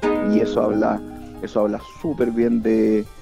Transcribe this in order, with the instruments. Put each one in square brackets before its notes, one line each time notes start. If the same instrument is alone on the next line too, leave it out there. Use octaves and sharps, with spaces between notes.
[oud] G#3 B3 D#4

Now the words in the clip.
Y eso habla eso habla súper bien de,